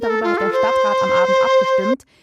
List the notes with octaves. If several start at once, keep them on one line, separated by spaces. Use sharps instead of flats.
A#4
A4
F4
A4
C5